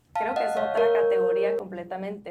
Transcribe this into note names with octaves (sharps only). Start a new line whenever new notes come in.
F5 A5
D#5 F#5
C#5 F5
A#4 C#5